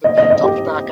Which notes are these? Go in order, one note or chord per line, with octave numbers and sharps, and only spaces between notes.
D#5
D#5
D#5
G4